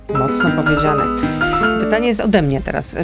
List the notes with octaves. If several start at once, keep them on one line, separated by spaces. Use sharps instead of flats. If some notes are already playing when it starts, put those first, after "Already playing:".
G#3
E6
B3
F6
D#3
D4 F6
E6
G#3 D#6
E6
B3
D#3
F4 F6
E6
A3 F6
D4